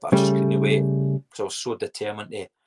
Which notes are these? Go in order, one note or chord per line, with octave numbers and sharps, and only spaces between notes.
C#3 G3 A3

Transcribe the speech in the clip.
But I just couldn't wait because I was so determined to,